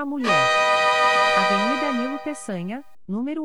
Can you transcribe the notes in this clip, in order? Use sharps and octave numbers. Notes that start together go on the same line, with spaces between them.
B4 D#5 G5 B5